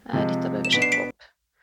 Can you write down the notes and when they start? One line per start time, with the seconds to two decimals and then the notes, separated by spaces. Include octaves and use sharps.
0.13 C3 F3 G#3
0.65 E7
0.72 B2 B3 D4 B6 D7
0.82 C7 E7
0.92 B6 D7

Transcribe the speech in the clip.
Eh, dette bør vi sjekke opp.